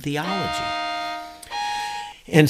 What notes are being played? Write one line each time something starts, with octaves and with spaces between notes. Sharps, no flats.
D#4 F5
G#5 A#5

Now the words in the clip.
theology and